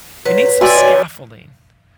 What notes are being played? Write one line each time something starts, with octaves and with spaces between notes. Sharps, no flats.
A#2 F#3 B4
F#4 D5 E5 G5 G#5 C6
C#4 D#5